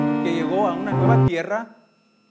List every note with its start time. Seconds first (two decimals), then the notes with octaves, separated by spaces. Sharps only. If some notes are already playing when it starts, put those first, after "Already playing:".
Already playing: D3 A#3
0.40 C4
0.92 C3
0.99 A#2
1.06 C3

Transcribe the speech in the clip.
que llegó a una nueva tierra